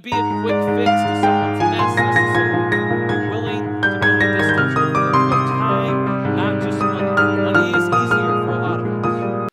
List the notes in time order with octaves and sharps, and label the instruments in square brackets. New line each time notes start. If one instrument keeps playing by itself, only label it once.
[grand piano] G#2 A#5
G#3
G#3 D5
G#2
G#3 F5
G#2
G#3 G5
G#2
F3 G#5
A#2 C6
A#2 A#6
F3 A#6
F3 G#6
F3
G#3 A#6
A#2
G#2 G#6
G#2
G#2
G#2
G3 G6
G#2 G#6
G3 A#6
D#3 G#6
G6
C3 F6
D#3 D#6
G3 D6
C3 C6
C3 D#6
C3
G3
C3
G3
G#2
G3
G#2
G3 D#6
G3
G#2 F6
G3
F3 F6
F3 F6
A#2 D#6
G#3 F6
G#3
A#2
F3
G#3
A#2 D#6
G3